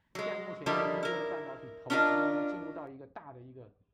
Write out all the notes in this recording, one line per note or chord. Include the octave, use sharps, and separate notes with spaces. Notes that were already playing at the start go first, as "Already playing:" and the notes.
F#3 G#3
D3 F3 G3 E4 A#4 D#5
E4 A#4
C#4 D4 F4 G#4 A#4 D#5